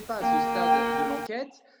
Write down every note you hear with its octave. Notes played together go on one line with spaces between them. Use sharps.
A#3 G5